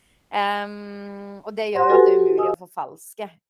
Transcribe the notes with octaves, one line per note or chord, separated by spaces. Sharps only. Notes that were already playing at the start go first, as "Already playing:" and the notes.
G4 C5 F#5 C6 A#6
F#4 G4 A4 B4 G#5
F#4
D#5 G#5 D#6 E6